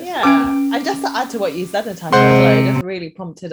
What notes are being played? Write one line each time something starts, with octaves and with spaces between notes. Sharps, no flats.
C#4 B4 D6 D7
C3 G#3 C5 F#5 C6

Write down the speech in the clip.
Yeah. And just to add to what you said, Natasha, as well, it just really prompted